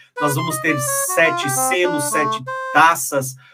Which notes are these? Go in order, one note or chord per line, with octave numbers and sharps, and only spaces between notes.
B4
C6
D#5
D5
C#5
F#4
F4
G4
C4
D4
A3
C5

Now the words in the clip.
Nós vamos ter sete selos, sete taças,